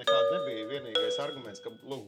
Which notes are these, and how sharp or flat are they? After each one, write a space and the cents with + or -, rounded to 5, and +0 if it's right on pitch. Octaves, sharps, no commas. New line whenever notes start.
A#4 +0 C#5 +30 D#6 -40
B4 +0 E6 -5